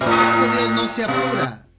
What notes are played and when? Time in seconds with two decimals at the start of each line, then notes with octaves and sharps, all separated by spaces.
0.01 A#2
0.06 A2
1.08 B2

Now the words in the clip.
Es que Dios no se apura.